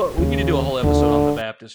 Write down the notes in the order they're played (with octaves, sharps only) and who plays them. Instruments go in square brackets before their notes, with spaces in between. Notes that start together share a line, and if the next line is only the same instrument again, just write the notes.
[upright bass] D#2 [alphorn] C#3
[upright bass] D#2 F4 [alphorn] D3